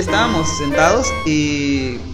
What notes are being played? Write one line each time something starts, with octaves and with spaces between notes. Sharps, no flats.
E3 D#4 B4 C6
D#4 C5 D5
C#6